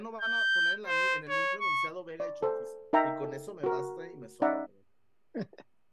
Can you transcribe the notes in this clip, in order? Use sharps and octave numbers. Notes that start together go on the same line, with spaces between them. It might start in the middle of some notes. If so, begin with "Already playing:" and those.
G6
C5
C#5
C#6
D5
A4 C5
D#4 A#4 E5 G5 A#5
A4
F#4 A#4
C#4 D#4 D5 E5 F#5 A#5